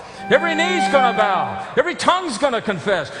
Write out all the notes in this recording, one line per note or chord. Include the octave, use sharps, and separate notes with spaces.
G3 G5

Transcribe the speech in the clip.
Every knee's going to bow. Every tongue's going to confess.